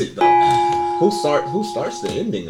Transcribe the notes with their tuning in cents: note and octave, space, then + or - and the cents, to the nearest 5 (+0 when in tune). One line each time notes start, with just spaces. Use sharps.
F4 +5 G#5 +0